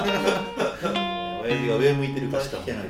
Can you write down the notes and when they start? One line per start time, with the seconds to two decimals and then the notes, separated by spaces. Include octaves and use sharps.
0.08 A#4
0.96 F4
1.51 C#3